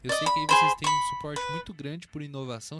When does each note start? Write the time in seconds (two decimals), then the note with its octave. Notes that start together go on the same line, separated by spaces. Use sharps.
0.09 D5 D#5
0.26 B5
0.49 G#4 C5 B5
0.84 B5 C#6
1.36 B4